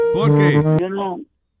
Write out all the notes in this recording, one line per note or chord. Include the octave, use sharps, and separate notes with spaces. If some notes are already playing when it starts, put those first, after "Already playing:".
Already playing: A#4
D3
D3
D#3